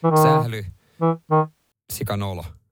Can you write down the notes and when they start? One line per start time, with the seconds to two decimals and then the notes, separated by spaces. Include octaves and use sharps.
0.04 E3
0.11 D#3
1.01 E3
1.31 D#3